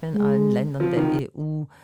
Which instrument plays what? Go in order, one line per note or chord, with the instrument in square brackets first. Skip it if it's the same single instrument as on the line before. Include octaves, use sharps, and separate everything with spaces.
[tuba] G#3
[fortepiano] F3
D#3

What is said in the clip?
mehr in allen Ländern der EU